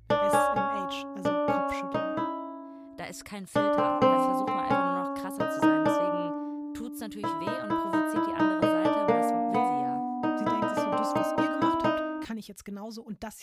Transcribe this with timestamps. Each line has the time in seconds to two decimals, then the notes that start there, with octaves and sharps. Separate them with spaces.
0.10 D4
0.33 C#4
0.56 C#4
1.25 D4
1.48 C#4
1.94 D#4
2.17 E4
3.56 D4
3.78 C4
4.02 C4
4.47 C4
4.70 C#4
5.40 D#4
5.62 D#4
5.85 D4
7.24 E4
7.47 D#4
7.70 E4
7.93 D#4
8.16 E4
8.40 D#4
8.62 D#4
8.85 D4
9.08 A#3
9.54 B3
10.23 D#4
10.46 E4
10.62 D#4
10.77 D4
10.92 C4
11.15 D#4
11.38 D#4
11.62 E4
11.84 D#4